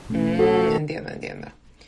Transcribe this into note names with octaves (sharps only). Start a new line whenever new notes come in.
B2 A3 C#4
F#4 A4